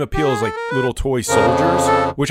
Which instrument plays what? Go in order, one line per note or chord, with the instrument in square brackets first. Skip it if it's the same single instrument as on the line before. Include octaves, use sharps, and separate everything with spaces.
[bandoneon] G4
G#4
A4
A#4
B4
F2 C#3 F3 A#4
A4